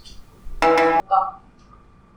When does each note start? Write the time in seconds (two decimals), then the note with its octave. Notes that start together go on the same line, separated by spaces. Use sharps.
0.62 E3
0.78 E3